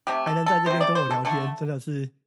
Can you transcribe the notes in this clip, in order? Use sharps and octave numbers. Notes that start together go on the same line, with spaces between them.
C3 A3 G4
A4
A4
C3 A3 C5
D5
C5
A4
D3 A3 A4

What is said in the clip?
还能在这边跟我聊天，真的是